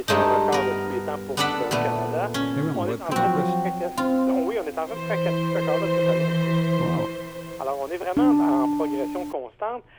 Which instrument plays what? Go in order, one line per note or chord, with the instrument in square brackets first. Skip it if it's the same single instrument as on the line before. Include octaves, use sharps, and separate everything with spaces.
[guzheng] G2 G#3 A3 D#4
B3 A#4
B3 D4 A4 D5 F#5 B5
A#2 A3 B3
C#4
[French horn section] F3 F#3 [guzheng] C4 F#4
[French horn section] C4 [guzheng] F4
[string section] E3 C5
[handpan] D4